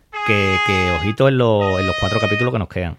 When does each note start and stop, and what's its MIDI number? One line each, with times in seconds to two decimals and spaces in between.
0.15 1.08 68
1.61 2.47 75